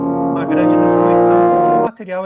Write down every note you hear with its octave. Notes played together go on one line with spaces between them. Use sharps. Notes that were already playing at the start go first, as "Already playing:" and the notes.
Already playing: F#2 C#3 F3 A#3 C#4
A#2 F3 A#3 D#4
F4
F2 D#3 F#3 A#3